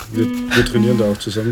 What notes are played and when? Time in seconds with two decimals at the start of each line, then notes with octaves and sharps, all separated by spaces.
0.14 B3
0.74 G#3